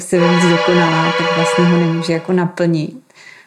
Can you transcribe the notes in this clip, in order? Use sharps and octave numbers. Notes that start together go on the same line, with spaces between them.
B4 D5 G#5 B5 C#6 F6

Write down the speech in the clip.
sebe víc dokonalá, tak vlastně ho nemůže jako naplnit.